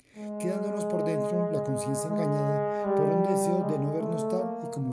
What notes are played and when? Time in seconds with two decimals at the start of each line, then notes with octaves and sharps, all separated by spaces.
0.17 G#3
2.09 G#3
2.85 G3
3.61 G#3
3.99 A3
4.37 A#3